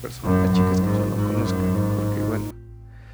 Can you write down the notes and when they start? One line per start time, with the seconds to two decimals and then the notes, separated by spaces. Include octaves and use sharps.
0.24 F#2
0.53 F#2
0.84 G#2
1.14 G#2
1.44 F#2
1.74 G#2